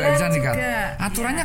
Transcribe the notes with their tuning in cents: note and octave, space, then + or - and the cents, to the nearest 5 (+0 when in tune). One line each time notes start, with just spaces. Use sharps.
D5 -20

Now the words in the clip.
Gelar bisa disingkat. juga, Aturannya